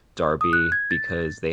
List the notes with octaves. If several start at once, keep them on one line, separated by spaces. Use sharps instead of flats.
D#6
F#6
G#6
A6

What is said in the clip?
Darby because they